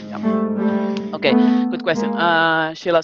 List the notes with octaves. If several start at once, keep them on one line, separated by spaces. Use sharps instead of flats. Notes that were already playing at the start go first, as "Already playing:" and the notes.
Already playing: G#2
G3 A3
G3 A3
A3 B3
G#3 A#3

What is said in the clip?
Yeah. Okay, good question, uh, Sheila.